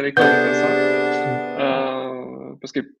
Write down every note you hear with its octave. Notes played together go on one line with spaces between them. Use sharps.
C3 B3 D4 G#4 A4 G6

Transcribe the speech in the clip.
l'école de faire ça. Mm. parce que,